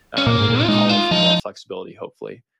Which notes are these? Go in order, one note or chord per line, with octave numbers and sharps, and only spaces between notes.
C#4
A#2 A#3
G#2
A#2
F4
G#3 D#4
F4
F3 D#4